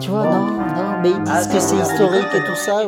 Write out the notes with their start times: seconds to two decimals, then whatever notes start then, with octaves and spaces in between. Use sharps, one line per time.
0.23 B3 E4 D5
0.57 B1 F3 D#4 F#5
1.16 G#2
1.50 G2 C#4 E4 G4 F#5
1.89 F5 G#5 A#5 A6 A#6
2.21 D4 D5 D#6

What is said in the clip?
tu vois, bon. non, non, mais ils disent ah, que c'est historique et tout ça.